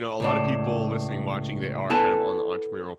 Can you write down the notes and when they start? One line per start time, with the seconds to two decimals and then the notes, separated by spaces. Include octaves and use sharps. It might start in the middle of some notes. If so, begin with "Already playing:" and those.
0.20 C#2 A2 D4
1.90 B3 E4 A4 B4 G#5 A5